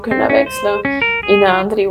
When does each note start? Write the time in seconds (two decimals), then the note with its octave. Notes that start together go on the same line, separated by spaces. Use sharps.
0.11 C4
0.30 C#4
0.46 C5
0.85 C#4
1.02 A#4
1.23 G#4
1.47 F4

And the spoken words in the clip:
können wechseln in eine andere